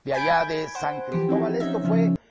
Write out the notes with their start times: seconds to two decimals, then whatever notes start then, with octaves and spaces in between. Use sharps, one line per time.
0.14 G#5 B5 G6 G#6 D7
0.75 C5 F#5
1.12 E3 F3 G4
1.29 C4 D#4 E4
1.60 C#4 D#4 E5
1.84 C#3 F3 C#4